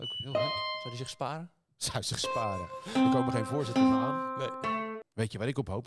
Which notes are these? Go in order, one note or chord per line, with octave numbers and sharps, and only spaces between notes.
F#7
D#5 C6
C5
C4
C4
A3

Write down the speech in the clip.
Ook heel gek. Zou die zich sparen? Zou zich sparen. Er komen geen voorzitter meer aan. Nee. Weet je waar ik op hoop?